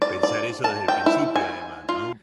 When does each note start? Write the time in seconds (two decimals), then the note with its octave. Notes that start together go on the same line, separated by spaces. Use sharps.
0.02 D5
0.23 D5
0.64 A5
0.88 G5
1.06 E4
1.36 G#5
1.89 F4